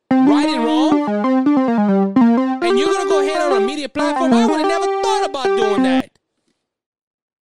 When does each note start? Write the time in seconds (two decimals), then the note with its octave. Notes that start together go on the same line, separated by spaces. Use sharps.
0.11 C4
0.27 D4
0.43 D#4
0.92 D4
1.07 G#3
1.24 C4
1.46 D4
1.57 C4
1.68 A#3
1.78 G#3
1.88 G3
2.16 C4
2.21 A#3
2.37 C4
2.62 F4
2.70 G4
2.86 G4
3.10 G4
3.35 F4
3.51 G4
3.99 D4
4.16 C4
4.31 A#3
4.48 D#4
4.64 G4
5.45 G4
5.62 G4
5.78 C4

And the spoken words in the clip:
right and wrong. And you're going to go ahead on a media platform? I would have never thought about doing that.